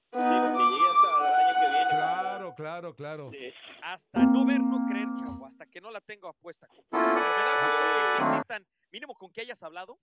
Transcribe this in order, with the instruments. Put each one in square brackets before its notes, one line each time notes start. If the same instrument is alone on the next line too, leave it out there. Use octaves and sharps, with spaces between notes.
[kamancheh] B3 D#4
D6
F#5
[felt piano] A#3 C4
[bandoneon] A#3 B3 C#4 E4 F4 A4
A4 B4 D5 F#5 G#5
D#3 F#3 A3 A#3 C4 D4